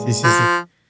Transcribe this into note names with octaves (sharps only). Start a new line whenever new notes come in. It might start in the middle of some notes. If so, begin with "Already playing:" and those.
Already playing: A#2 G#3 B3
F3